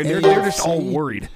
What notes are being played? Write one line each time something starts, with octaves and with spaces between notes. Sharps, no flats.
G4 D#5 G5